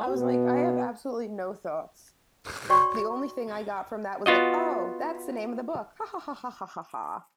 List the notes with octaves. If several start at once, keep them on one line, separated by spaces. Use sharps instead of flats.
B2 B3
F#4 C#5 D5 G5 C6 C#6
B3 F4 F#4 D#5